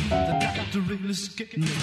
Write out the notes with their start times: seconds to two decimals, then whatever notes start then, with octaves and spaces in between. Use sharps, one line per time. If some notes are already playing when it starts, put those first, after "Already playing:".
0.11 F#2 E5 F#5
0.31 C#3 F5 G5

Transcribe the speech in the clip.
The doctor really scared me